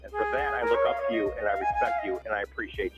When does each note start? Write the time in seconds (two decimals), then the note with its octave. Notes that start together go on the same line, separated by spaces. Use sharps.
0.12 G#4
0.61 A#4
0.74 C#5
0.86 F5
0.99 C#5
1.11 D#5
1.36 D#5
1.49 F5
1.61 G#5
1.73 G#5
1.85 F5
1.98 D#5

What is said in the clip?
And for that, I look up to you and I respect you and I appreciate